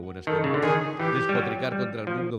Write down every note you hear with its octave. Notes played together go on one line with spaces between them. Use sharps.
D#3 A4
C#3
D3
D#3 G#4
E3 G4
G3
F#3
G3
F3